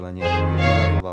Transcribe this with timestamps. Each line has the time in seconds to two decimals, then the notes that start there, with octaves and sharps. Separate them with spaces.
0.22 F2 D#3 G#4 C5
0.59 C#5 F5